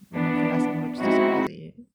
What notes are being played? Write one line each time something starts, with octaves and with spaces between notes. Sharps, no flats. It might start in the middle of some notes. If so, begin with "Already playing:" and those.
E3 B3 D4
G#3 C4 D#4 E4 F#4